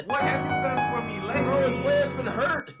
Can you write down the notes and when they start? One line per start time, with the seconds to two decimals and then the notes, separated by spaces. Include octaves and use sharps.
0.10 G#5
0.20 G#1 F#2 D#3 F#5
0.49 F#5
0.77 G#5
1.34 F2 C#3 F#3 B3